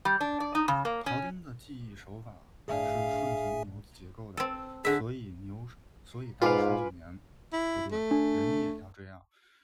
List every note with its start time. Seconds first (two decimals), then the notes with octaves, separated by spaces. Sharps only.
0.05 G3
0.21 D4
0.40 D5
0.55 D#4
0.68 C#3
0.85 A#3
1.06 C#4
2.68 G1 A2 D4 G#4 E5 F5 G#5
4.37 C4 A4
4.85 D3 G#4 E5
6.42 G#2 F4 B4 F5 G#5 D6
7.53 E4
7.92 A3
8.11 D4